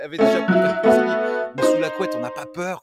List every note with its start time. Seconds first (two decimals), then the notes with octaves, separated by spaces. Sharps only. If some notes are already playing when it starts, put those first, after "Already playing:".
0.18 A3 C#4
0.48 F#3 E4
0.83 A3 B3 F#4
1.58 D#4 C5